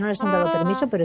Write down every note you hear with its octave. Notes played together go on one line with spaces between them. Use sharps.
C4
D4
E4
C4